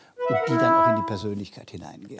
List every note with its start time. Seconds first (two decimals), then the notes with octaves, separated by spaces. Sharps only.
0.19 B4
0.27 E5
0.34 F#5
0.42 A#4
0.49 E4